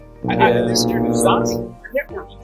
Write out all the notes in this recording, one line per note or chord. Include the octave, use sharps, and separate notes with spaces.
B1 A#2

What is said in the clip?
I, yeah, I, they're, designed for networking.